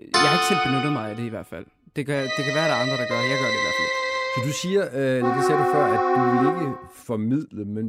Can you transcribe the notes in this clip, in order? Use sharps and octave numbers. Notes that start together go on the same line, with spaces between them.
F4 A4 F#5 C6 D#6
D#5 B6
C5 B6
C4 F#4